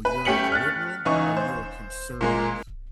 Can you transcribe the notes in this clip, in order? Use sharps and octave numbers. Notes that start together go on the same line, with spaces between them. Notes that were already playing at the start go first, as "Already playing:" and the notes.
B4
A3 C#4 G4 B6 C#7 F#7
F6 F#6 A6
C#2 E3 D#4 C#6
C5
A#2 G#3 A#3